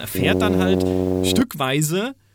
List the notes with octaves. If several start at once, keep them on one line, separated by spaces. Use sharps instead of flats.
F#2